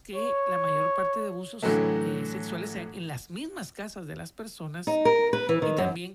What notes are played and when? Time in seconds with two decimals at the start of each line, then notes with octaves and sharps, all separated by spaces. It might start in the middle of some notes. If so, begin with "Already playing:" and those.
0.16 C#5
1.62 A2 D3 E3 F#3 A3
4.87 D#4
5.05 A#4
5.33 B4
5.49 E3
5.62 D#3
5.78 F#2